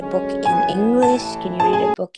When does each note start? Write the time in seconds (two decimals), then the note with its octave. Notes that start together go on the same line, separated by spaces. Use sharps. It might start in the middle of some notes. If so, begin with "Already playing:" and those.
Already playing: F#2 D3 G#3 C#4
0.45 F#2 E3 B3 G#5
1.02 A1 A2 E3 A5
1.59 B2 A3 C#4 G#4 A5
1.73 G#5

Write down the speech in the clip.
a book in English? Can you read a book